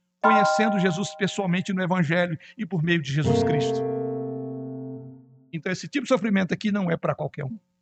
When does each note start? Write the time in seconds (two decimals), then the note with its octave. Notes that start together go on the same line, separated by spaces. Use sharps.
0.24 D#5 G5 B5 C6 F6
3.24 C3 A3 A#3